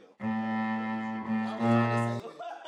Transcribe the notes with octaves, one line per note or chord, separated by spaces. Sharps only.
A2
A2
A#2